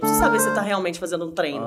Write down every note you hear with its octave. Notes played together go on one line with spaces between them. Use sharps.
D3 A3 D4 A4
A#4
C5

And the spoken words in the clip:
preciso saber se você tá realmente fazendo um treino.